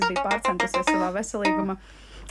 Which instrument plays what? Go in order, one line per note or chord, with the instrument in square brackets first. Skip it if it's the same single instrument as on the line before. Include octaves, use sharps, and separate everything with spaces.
[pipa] A#4
C#4
A#3
C4
A#3
C4
D#4
D#4